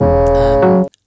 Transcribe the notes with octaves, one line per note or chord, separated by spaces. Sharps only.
E1 C#3
F#3